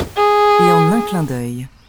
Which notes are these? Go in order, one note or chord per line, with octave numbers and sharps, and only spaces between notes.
G#4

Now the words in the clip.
Et en un clin d'œil,